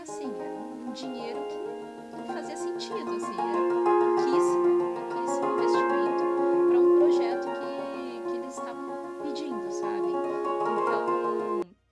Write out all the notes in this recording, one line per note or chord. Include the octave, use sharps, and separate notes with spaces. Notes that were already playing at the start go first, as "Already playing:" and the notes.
Already playing: D#4 D#5
G#3
C4
D#4
G#3
C4
C4
G#3 F5
G#3
G#3 F5
D#4
A#3
A#3
A#3
A#3
F5
F4 G5
A#3
F4
A#3
A#3 C6
F4 D#6
F4 C#6
A#3 G#5
F4 C5
A#3
F4 G#4
A#3
A#3 G4
F3
F3
F4
F3
A#3
A#3
C#4
F4 G#4
A#3 A#4
F4 C5
C#4 C#5
F3 D#5
F4
C#4
F3
F4
F4
G3
C#4
C#4 G5
C#4 A#5
F4 C6
G3 C#6
F4 D#6
F4
F4
F4
C#4 C#6
C#4
C#4 C6
F4
G#3
G#3
F4
G#3
G#3 C#6
F4 F5
C#4
D#5
G#3
G#3 C#5
G#3
A#4
G#3 C5
A#4
G#3
F4 C5
G#3
F4